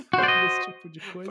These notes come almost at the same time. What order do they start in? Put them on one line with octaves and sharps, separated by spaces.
F#4 C5 D5 D#5